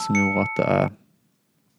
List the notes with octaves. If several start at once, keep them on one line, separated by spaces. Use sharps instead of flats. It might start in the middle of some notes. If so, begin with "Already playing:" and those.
Already playing: A5 E6
C#7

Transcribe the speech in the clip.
som gjorde at jeg